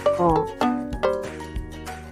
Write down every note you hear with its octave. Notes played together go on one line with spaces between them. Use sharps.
D5
A4
B3 D4
G3 C5